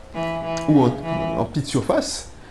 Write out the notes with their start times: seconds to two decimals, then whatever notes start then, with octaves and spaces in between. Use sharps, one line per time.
0.14 E3
0.43 E3
0.73 C#3
1.03 E3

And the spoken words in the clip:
ou en, petite surface,